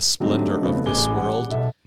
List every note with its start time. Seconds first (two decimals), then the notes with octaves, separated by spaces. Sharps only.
0.20 D3 F#3 G3 A3 C4 D#4
0.62 C#3 F#3 A3 B3 C4
0.86 A1 G#4 G#5 D6 G7
1.15 G3 F#5
1.49 B1 A4 E5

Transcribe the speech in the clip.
splendor of this world,